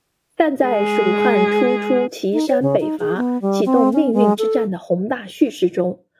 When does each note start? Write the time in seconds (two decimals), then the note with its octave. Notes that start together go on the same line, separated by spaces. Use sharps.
0.65 G#3 G#4
2.33 D#4
2.49 C#5
2.62 C#3
2.80 D#4
3.00 G#4
3.17 B3
3.42 G3
3.66 C4
3.93 C#4
4.13 G#3
4.39 A4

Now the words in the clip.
但在蜀汉初出祁山北伐、启动命运之战的宏大叙事中，